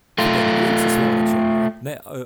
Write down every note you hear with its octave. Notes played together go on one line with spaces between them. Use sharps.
A3 F4